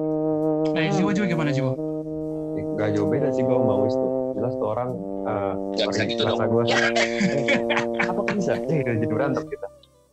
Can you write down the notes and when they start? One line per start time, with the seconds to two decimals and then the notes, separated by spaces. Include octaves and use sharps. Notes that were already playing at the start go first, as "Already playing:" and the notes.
Already playing: D#3
0.89 D#3
1.18 A#2
1.47 C3
1.76 D#3
2.04 D#3
3.19 C3
4.34 C3
4.91 G2
6.06 A#2
7.21 A#2
8.36 A#2
8.65 C3
8.93 D#3